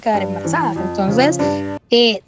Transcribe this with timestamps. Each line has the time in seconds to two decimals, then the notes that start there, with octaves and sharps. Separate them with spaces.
0.14 G2
0.45 E3
0.76 F2
1.07 C#3 F3
1.39 G2 D4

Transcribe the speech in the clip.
quedar embarazada. Entonces, eh,